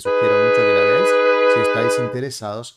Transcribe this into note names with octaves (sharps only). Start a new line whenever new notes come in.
D#4 G#4 B4